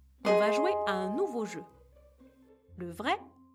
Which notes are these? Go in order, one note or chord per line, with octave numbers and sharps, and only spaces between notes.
G#4 D#5 C6